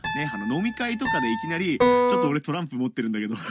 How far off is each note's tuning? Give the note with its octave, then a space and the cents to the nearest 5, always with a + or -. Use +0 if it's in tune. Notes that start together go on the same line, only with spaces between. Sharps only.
A5 -15
A5 +35
B3 -5